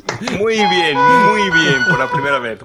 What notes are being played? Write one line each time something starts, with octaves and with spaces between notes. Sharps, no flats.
G#5
B4
F#6
B4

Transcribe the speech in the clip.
muy bien, muy bien, por la primera vez.